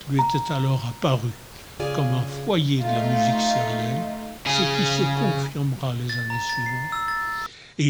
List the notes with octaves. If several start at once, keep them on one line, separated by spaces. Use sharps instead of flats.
A#5
C#3 F4 G#4 D5 G#5
A3 D#4 F4
C#3 G#4
A6
A#5
A6
C7
E6
A6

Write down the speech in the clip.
lui était alors apparu comme un foyer de la musique sérielle, ce qui se confirmera les années suivantes. Et